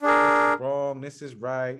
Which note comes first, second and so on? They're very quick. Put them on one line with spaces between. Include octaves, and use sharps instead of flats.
D4 G#4 A#4